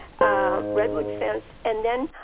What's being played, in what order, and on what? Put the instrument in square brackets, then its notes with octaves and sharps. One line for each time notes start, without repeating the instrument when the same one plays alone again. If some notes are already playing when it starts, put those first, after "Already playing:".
[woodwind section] G#2 [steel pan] C5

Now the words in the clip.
uh, redwood fence, and then